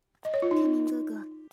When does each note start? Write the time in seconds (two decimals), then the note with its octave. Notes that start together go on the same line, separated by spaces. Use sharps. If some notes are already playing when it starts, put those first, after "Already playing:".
0.25 D#5
0.34 C#5
0.42 F4
0.51 D#4